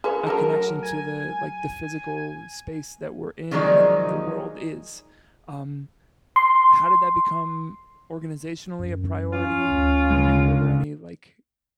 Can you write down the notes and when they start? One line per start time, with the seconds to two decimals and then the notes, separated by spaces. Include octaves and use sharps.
0.04 G#4 B4 C#5
0.27 F#3 A3 A4 A#4
0.83 G#5
3.51 D#3 F3 F#3 G#3 D#4 D5
6.36 C6
8.79 F#2
9.33 C#4 F4
9.71 D2
10.10 C#3 G#3